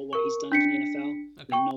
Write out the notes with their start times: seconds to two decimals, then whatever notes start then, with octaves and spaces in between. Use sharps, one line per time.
0.13 A#4 C#6
0.52 D4 B6 C#7
1.52 G5 C#6